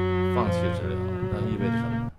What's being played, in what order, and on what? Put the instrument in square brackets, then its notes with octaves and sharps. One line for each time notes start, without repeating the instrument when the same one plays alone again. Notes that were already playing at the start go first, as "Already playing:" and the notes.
Already playing: [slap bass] F#2 [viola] F#3
[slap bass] F#2 A#2 [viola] F3
[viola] F#3
[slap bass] A2 C3
F#2 A#2
A2 C3
A2 C3
[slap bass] A#2 C#3 [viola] A#3